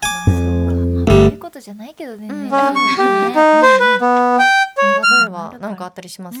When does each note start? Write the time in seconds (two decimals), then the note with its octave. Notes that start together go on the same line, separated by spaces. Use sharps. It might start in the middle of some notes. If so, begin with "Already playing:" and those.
0.03 G#5 D6
0.27 F2
1.07 G1 D2 G3 A3
2.51 C#4
2.76 C#6
2.98 G4
3.35 D#4
3.63 C5
3.80 B4
4.01 B3
4.39 G5
4.78 C#5
5.03 F6